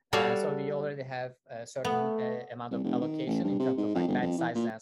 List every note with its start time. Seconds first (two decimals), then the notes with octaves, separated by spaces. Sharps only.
0.13 G3 F#4 A4 C#5 D5 F5
1.85 A3 B3
2.71 C2
2.84 F1
3.01 D#3
3.27 A1
3.44 G2
3.60 C3
3.77 G#2
3.95 F2
4.08 G1
4.22 F2
4.38 E3
4.55 A#2